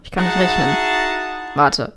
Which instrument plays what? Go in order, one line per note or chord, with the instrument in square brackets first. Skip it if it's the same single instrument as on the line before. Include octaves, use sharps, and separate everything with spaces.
[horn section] D#4 E4 F#4 G#4 F#5 A5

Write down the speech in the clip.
Ich kann nicht rechnen. Warte.